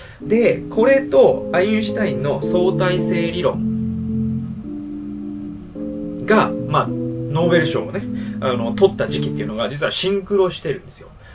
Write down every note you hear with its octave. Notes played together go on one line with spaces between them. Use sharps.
B3 D4 G#4
E3
B3 D4 G#4
A2
G#3 C4 G#4 C5
A2
G#3 C4 G#4 C5
D3
A3 E4 A4 C5
D3
A3 E4 A4 C5
F2
C3 F3 A3
F2
C3 F3 A3
G#3
D4 F4
G#3
D4 F4
F3
A3 D4 G#4 C5
F3
A3 D4 G#4 C5
B2
B3 E4 B4
B2
B3 E4 B4
A2
G#3 B3
A2
G#3 B3
E2
D3 A3 D4 A4